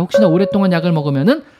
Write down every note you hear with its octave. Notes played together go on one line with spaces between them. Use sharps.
C#5